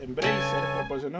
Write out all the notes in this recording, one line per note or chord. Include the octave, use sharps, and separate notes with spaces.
G2 C#3 A4 C#5 G#5 A5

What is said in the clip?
Embracer, proporcionó